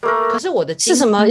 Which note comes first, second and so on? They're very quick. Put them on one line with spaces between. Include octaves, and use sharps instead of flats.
A#3 A3 A#4